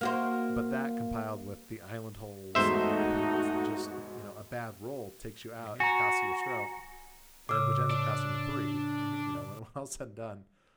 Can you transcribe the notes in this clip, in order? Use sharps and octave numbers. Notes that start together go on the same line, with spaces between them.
A#3 F#4 C5
E2 G#2 A3 D#4 F#4 C5 E5
F#4 G#5 A#5
A2 C#3 D6 E6
D4